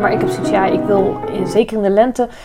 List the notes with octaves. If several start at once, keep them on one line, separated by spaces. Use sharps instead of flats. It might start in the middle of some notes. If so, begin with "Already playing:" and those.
Already playing: B2 G3 B3 F#4 G4 A4 A#4
B2 E4
D#4
G3 B3
D#4
F2 G#4
A4
C3 F3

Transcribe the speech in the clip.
Maar ik heb zoiets, ja, ik wil, in- zeker in de lente,